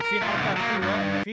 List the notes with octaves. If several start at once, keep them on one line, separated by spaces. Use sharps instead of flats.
A#4
A3 F4
B1 D3
F#3 A#3
G2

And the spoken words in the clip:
في حركات حلوة إن في